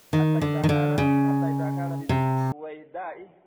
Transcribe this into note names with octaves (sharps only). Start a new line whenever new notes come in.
D#3
D3
D#3
D3
C#3
C3